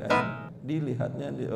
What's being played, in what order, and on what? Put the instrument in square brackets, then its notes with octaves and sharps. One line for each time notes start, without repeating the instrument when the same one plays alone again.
[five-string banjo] G#3 D#4 A#4 E5 [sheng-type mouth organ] B3 B4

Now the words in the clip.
air. Dilihatnya